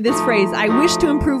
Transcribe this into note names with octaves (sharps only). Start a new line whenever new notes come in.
F3 A3 D#4 F#4
F3 A3 D#4 F#4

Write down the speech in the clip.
this phrase, I wish to improve